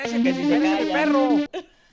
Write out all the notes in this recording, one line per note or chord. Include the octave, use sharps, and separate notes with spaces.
A#3
C4
D4
D#4
D#4
D4
D4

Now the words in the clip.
ese, Que si se callan. perro.